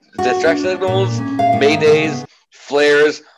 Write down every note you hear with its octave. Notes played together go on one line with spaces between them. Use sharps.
F#4
D4
D4
A#2
C#4
F5
A2
D#3
C#3
B3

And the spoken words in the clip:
distress signals, maydays, flares,